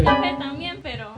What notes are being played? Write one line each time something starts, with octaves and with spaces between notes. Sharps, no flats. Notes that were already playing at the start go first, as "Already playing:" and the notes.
C4 C#4 D5 G#5 B5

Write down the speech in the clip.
el café también, pero.